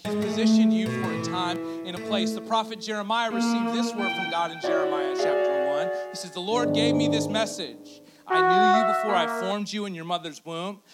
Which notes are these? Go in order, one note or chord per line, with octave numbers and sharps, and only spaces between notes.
G#3
A3
B2
E3
A3
A#3
G5
E4 F#4 C#5 D5
G#4 D5 F5 G#5
G#2 D#3 B3 D4 G#4 D5
F#4
E5
A#3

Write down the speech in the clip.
He's positioned you for a time and a place. The prophet Jeremiah received this word from God in Jeremiah chapter 1. He says, The Lord gave me this message. I knew you before I formed you in your mother's womb.